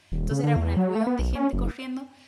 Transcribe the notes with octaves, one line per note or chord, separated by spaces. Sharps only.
D#1
C#3
D3
E2
F#3
A3
B3
B1
C#4
F#1